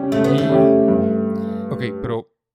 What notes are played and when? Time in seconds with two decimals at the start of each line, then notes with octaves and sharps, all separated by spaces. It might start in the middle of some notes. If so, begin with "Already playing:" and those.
Already playing: C#3 G3 C#4 G4
0.12 C#3 A3
0.24 B3
0.38 A3
0.49 G3 C#4 G4
0.88 G2